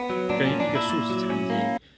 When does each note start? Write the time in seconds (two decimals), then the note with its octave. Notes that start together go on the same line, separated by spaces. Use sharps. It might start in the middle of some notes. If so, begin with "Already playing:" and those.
Already playing: B3
0.10 F#3
0.29 A#2 D4
0.45 A#2 C#4
0.60 D4
0.70 A#2
0.75 E4
0.89 A#2
1.10 F#3
1.30 C#4
1.50 A#3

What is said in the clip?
跟一个素食餐厅，